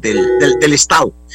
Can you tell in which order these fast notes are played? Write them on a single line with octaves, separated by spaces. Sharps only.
A#4 F#4 B4 G#5 E4